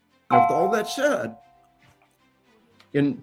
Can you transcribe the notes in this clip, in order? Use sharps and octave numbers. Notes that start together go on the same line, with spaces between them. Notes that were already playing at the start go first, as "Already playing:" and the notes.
F5 F#5 G#5 A5 C6 E6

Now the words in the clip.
Now, with all that said, in